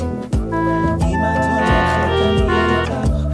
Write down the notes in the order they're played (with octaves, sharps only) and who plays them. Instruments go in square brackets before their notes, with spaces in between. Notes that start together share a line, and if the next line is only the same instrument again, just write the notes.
[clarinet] E4
A5
[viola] F3 F#4
G4 A#4
[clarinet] F4 [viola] F#4 A#4